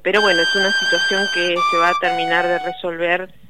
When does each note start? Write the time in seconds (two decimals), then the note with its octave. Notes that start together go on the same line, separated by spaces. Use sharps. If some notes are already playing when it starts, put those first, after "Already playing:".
0.17 G6
1.57 D6
2.05 F#5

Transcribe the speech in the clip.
pero bueno, es una situación que se va a terminar de resolver,